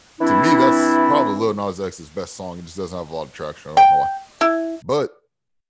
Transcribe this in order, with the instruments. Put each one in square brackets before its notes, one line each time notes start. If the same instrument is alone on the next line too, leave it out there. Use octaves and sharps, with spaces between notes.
[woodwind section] E3 C4 D4 E4
[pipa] G5
E4